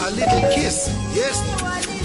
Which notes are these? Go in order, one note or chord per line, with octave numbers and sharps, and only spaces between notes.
E5
F#5
A#4
G5
C#5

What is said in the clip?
A little kiss. Yes.